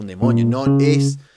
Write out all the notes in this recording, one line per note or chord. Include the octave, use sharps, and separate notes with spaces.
A#2
C#3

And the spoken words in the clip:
un demonio. No es